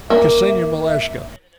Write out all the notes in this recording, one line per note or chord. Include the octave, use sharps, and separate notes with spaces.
A#3 E5
E5
E5